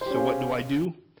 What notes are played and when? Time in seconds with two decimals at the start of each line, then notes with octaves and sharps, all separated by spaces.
0.01 C5
0.06 G4
0.10 C#4
0.15 G#4
0.20 F5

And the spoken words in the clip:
So what do I do?